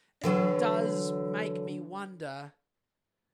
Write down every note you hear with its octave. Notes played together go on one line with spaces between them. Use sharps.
D3 E3 F#3